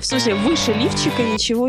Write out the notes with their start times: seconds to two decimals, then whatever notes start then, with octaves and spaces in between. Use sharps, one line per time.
0.12 A#2 A#4
0.31 G2 C#5
0.51 G2
0.71 D3
0.90 G3
1.10 G2 B4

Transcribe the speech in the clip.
в смысле, выше лифчика ничего